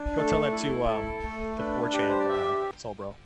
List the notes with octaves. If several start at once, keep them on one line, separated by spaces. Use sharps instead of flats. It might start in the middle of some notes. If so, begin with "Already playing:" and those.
Already playing: D4
A3 A4
E4
A4
A3
D4 B4
G4
B4
C5
D5
G4 E5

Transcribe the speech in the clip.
go tell that to um to 4chan uh, Solbro.